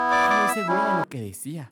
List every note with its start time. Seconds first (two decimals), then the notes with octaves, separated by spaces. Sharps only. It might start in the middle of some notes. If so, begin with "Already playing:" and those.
Already playing: B3 E4
0.12 D5 D6
0.30 D5 D6
0.48 E5 E6
0.67 G3 C#4 E4